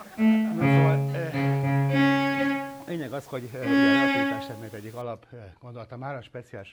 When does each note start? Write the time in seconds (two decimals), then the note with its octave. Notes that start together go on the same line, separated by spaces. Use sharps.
0.18 A3
0.61 C#3
1.34 C#3
1.63 C#3
1.91 C#4
3.65 C#4